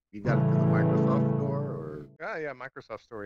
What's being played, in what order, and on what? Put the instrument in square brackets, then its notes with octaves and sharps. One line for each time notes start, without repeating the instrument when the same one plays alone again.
[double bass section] A2 C#3 E3 G3 A3